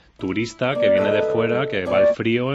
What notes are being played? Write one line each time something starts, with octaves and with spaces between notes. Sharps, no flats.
E4
A#3 D5
D#4 A4 B4 C5 D#5 E5
D2 A#2 G3 C#4 C#5 D5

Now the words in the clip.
turista que viene de fuera, que va al frío